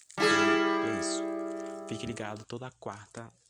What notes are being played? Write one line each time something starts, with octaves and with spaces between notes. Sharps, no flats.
G3 E4 G#4